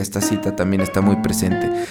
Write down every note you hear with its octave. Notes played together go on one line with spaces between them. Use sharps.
D#4
C#5
A2
F4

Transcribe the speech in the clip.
esta cita también está muy presente.